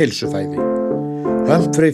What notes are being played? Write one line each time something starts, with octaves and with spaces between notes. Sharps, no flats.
D3
A3 C4 F4
D3
A3 C4 F4
D3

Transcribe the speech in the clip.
helsufæði. Humphrey